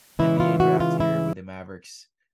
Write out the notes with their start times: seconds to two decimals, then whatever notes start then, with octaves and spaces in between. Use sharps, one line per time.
0.19 C#3 E3 G#3 E4
0.40 F4
0.60 F#4
0.80 F4
1.00 E4